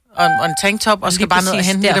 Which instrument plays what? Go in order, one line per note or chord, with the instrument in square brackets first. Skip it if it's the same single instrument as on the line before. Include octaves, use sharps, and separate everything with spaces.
[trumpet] G5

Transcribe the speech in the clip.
og, en- og en tanktop, og skal bare ned og hente derfor.